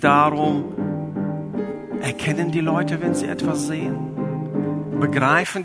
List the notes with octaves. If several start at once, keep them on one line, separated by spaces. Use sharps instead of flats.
G2 F3 G#3 D#4
G2 F3 G#3 D#4
G2 D#3 G3
G2 D#3 G3
G3 A#3 D#4 G#4
G3 A#3 D#4 G#4
D#3 G3 D4
D#3 G3 D4
G2 D3 F3 C4
G2 D3 F3 C4
C3 D#3 G#3 C4
C3 D#3 G#3 C4
G#2 D#3 G#3 D4
G#2 D#3 G#3 D4
G#4 C5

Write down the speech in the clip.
darum, erkennen die Leute, wenn sie etwas sehen? Begreifen